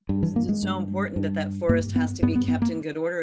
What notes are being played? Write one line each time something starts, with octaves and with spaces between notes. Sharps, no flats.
G2
E3
A#3
G#3
G2
G2
G2 A#3
B3
G2 B3
B3
B3
A#3